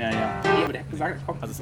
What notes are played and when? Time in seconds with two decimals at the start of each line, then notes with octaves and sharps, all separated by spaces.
0.11 F2 C3 G3
0.44 A#2 F3 G3 G#3 G4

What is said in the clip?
Ja, ja. Nee, aber der hat gesagt, er kommt Also das.